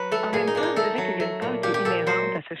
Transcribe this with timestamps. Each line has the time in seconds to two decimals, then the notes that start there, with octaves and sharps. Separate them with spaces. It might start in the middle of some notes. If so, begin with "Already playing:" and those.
Already playing: F#3 B4
0.11 A3 A4
0.33 A#2 G#4
0.47 D#4
0.55 A#2 D4
0.63 D#4
0.76 A3 A4
0.98 F#3
1.20 A3
1.42 A#2
1.63 A#2 G4
1.74 G4
1.85 A#2 A4
2.06 F#3 C5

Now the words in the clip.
en même temps, je dirais qu'il y a une part qui est inhérente à ce